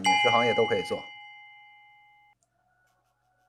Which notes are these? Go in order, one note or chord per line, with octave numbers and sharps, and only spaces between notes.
G#5 C7 F#7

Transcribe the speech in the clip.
饮食行业都可以做。